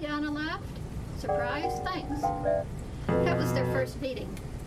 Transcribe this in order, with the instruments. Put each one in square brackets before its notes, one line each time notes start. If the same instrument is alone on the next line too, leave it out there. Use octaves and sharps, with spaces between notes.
[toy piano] G#4 A4 D5 F#5 G5
F#4 A#4 F#5 G5
D4 D#4
A4 B4 F5 G5 A5 C6
B4 D5 E5
[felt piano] F2 [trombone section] B2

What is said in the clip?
Donna laughed. Surprise? Thanks. That was their first meeting.